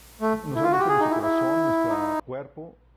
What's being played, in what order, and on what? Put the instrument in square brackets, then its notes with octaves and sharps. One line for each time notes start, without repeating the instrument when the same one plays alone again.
[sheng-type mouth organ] A3
E4
F4
F#4
G4
G#4
D#4
E4
E4
D#4